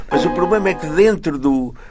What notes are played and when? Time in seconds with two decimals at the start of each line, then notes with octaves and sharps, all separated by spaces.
0.11 B3 D#4 C5 G#5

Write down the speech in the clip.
Mas o problema é que dentro do,